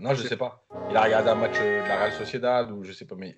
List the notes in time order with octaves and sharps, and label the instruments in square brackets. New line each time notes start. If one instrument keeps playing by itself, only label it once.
[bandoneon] F#2 B2 [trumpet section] F#4 G#4 D#5
[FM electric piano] A#6
[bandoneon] D#2 G6